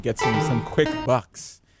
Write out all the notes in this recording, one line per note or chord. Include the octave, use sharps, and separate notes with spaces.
G4 A4 B5
D#3
D#4